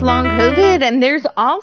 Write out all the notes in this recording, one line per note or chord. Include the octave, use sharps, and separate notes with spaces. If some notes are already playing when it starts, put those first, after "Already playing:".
Already playing: E2
E4
E4
E4
D4
E4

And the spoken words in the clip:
long COVID, and there's all